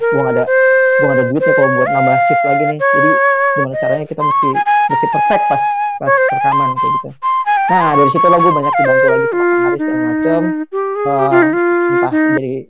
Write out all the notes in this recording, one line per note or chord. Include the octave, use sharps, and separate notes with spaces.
A#4
C5
C5
C#5
F5
C#5
D#5
C6
C#6
C6
G#5
G#5
A#5
G#5
C#5
C5
G5
G#5
C6
C6
C6
G#5
G5
A#5
C6
C#6
C#6
C#6
C6
C6
F5
C5
A#4
F4
D#4
G4
G#4
G4
F4
D#4
F4
D#4